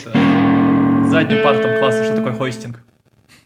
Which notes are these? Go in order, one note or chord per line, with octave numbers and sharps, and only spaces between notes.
D#3 A#3 C#4
A3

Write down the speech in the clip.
Это задним партом класса, что такое хойстинг?